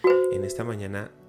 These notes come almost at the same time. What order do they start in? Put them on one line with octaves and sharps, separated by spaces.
F#4 B4 C5